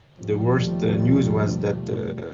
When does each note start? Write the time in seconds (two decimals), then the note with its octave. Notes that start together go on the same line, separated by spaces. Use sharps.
0.17 D#2 B2 F3 G3 A3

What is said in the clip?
the worst uh, news was that uh,